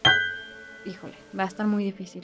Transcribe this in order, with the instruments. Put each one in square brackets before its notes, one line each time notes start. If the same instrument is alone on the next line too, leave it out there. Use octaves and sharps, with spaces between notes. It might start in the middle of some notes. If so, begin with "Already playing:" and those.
[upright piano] F#6 G6 B6 G7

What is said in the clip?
híjole, va a estar muy difícil.